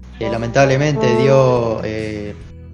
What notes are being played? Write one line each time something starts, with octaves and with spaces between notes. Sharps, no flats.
G3
G#3
A3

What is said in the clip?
eh, lamentablemente dio, eh,